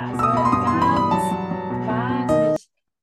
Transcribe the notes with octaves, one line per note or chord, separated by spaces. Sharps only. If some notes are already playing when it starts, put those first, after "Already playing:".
Already playing: B2
B2
E6
D#6
B2 B5
C6
G2 D#6
C6
E3
B5
G3 B5
F#3 A5
F#3
F#3
B2
B2
B2
D#3 D#5